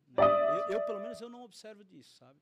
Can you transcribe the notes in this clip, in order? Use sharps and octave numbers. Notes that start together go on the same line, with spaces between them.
D5 E5 D#6